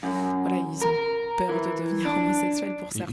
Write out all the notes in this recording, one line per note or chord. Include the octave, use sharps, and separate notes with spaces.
F#2
A#4
E3
D4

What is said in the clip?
voilà ils ont peur de devenir homosexuel pour certains.